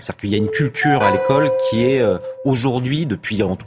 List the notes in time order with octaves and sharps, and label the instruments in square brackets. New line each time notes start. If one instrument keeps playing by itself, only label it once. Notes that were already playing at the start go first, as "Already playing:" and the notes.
[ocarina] A4
F#5
[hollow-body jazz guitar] B4 B5 [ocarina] C5